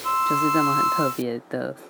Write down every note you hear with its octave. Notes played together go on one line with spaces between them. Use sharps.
C6 E6